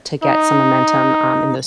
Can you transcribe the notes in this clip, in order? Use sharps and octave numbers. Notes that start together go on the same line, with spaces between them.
D#4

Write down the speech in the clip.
to get some momentum um, in those